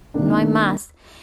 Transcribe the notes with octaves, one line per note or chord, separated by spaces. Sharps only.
C3 D#3 A#3 D4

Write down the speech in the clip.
No hay más.